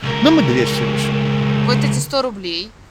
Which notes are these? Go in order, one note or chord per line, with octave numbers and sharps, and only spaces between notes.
C#2 A#4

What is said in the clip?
Ну мы 200 решили. Вот эти 100 рублей,